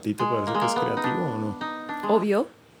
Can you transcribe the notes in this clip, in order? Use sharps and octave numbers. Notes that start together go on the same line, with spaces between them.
G#3
A#3
G#3
A#3
B3
D#4
D4
D#4
D4
G#3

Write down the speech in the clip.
ti te parece que es creativo o no? Obvio.